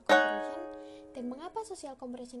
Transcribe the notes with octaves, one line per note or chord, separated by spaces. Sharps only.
D#4 G#4 C#5 F#5